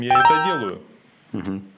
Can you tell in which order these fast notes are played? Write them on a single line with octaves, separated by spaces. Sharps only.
G5 E6 G6 A#5